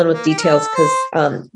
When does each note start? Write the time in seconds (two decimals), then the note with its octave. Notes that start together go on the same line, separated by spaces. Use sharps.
0.13 A#3
0.28 G4
0.38 A#4
0.44 A4
0.75 C5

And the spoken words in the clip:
in with details because, um,